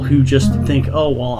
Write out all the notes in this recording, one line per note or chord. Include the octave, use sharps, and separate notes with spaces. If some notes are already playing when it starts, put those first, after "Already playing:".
Already playing: F2 C3 C4
G#3
A#3